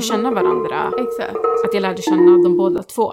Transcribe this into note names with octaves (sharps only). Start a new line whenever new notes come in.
A#4
A4
F#4
A4
A4
A#4
A4
A#4
A4
D#4
F4